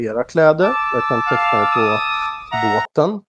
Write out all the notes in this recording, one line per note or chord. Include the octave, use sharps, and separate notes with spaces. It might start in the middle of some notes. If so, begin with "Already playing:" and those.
A5 D6 E6
F5
D#6
E5 F#5 A#5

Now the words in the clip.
era kläder, jag kan teckna det på, på båten,